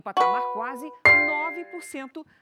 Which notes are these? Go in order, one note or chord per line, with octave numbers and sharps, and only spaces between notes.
F#4 B4
G3 F4 C7